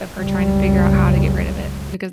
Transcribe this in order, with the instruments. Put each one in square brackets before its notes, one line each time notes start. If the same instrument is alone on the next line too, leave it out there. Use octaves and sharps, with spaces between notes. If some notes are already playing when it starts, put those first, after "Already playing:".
[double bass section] F#1 C#2 C#3 [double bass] G3